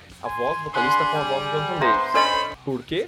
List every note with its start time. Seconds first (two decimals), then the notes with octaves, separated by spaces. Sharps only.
0.24 G#5 C6
0.74 D4 G#4 D5 F#5 G#5 B5 C6
1.14 G3
1.81 B3 D4 C5 E5 A#5 C6
2.14 C#4 D4 A4 C5 D#5 B5